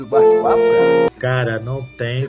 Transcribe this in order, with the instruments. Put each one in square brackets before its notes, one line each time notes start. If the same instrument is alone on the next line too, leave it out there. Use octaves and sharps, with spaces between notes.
[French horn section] A#2 F3 A3 A4
A#4
F2 C#3 F3 A#3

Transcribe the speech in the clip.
do Bate-Papo, cara? Cara, não tenho.